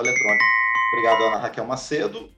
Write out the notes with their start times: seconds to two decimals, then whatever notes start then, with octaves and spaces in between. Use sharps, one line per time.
0.05 C#7
0.16 C7
0.29 B6
0.40 C6 A#6
0.75 C6
1.12 B5